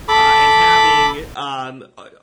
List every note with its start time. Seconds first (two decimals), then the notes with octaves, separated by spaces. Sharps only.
0.08 A4 B5 D6